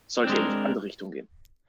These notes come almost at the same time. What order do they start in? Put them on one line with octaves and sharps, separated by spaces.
C4 D4 G#3 G4 A#4